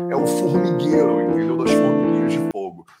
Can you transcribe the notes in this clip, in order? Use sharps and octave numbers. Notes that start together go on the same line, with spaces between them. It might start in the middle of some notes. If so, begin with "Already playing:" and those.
Already playing: F3
A#3 D4
F3
A#3 D4
E3
A3 D4
E3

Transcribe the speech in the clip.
É o formigueiro, entendeu? Das formiguinhas de fogo.